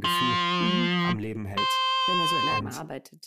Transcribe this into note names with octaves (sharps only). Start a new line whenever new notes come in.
F3
C5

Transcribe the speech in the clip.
Gefühl Mhm. am Leben hält. Wenn er so in einem Und- arbeitet.